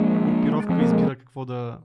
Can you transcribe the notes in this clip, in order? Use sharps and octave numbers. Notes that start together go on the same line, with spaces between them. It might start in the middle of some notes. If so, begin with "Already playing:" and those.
Already playing: F3 G#3 A#3 D4
F3 C4
A#3
G#3